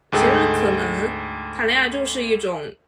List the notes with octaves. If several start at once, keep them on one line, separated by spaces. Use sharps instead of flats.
D2 G#2 G#4 A4 G5